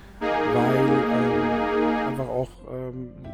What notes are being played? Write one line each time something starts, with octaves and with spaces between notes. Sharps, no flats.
A#3 D#4 G#4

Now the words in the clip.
weil ähm, einfach auch ähm,